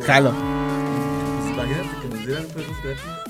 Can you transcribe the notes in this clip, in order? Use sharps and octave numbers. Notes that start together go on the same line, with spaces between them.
D3 C#4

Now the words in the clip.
jalo. Pues imagínate que nos dieran juegos gratis.